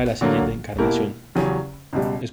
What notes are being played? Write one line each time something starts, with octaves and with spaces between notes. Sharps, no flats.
D3 F#3 A#3
B2 A#3 E4 G4 A#4
E2 C#3 F#3 C#4 G4
C#2 B2 G3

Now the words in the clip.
a la siguiente encarnación. Es